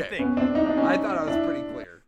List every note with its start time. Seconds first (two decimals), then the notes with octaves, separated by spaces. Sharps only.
0.19 B3 C#4
0.37 C4 D4
0.55 D#4
0.66 D4
0.77 C#4 D#4
1.28 D4 E4